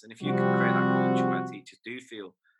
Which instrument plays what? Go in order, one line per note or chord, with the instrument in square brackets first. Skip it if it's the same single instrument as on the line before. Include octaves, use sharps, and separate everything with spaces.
[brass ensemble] C3 F3 G3 C4 F#4